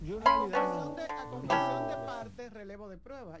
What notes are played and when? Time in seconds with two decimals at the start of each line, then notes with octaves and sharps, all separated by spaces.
0.26 C#4 B5 C6
0.53 B3 C#4 D4
1.09 D3
1.50 C#4 D4 E4 G4